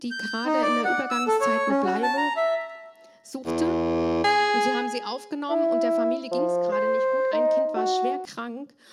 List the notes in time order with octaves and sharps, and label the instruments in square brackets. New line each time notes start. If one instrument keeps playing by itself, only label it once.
[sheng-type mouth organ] G6
D#4
D5
F#5
E6
A4
C#5
C#4
F#4
A5
A#5
E5
[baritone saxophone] E2
G#4
[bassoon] E4
F3
C5
D#4
F#4